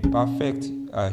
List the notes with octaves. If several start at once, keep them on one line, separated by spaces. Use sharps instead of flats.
C#4